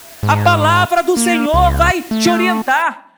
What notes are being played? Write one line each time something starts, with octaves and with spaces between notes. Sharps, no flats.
G#2
A#3
C#2
A3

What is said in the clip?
A palavra do Senhor vai te orientar.